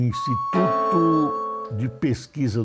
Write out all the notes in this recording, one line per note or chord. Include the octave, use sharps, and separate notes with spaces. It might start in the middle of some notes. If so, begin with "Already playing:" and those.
C#6
A3 C4 C#4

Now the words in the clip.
Instituto de Pesquisa